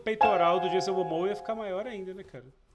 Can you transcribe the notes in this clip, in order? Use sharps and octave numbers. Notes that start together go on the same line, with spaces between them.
C5 F5 F#5 G#5 E7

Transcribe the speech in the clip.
o peitoral do Jason Momoa ia ficar maior ainda, né, cara?